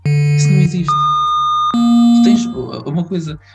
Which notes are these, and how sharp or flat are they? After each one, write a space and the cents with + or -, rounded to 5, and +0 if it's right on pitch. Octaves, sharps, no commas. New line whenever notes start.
D3 -10
D#6 -35
A#3 +20